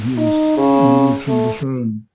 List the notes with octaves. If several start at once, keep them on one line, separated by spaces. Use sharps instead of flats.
D#4
C#3
A3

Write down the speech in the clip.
he was removed from the throne